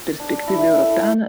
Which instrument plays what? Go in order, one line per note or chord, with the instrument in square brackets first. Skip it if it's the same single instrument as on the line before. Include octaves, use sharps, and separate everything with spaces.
[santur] D4
E4
A4